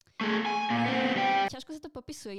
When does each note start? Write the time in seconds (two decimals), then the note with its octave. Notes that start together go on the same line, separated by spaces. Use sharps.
0.21 A3 G#4
0.46 G#5
0.70 A#2
0.86 B3 C4
1.16 G3 G5